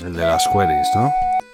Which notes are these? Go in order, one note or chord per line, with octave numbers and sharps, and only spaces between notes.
E5
F#5